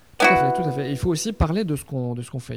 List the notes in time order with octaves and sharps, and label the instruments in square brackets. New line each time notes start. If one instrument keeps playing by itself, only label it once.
[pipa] B3 E4 F#4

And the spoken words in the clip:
Tout à fait, tout à fait. Il faut aussi parler de ce qu'on de ce qu'on fait.